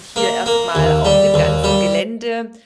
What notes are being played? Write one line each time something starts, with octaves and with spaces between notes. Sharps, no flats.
A#3
A#3
D#2
G3
D#2
G3